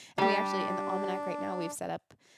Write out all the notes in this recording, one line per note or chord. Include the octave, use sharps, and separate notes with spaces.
G3 D4 G4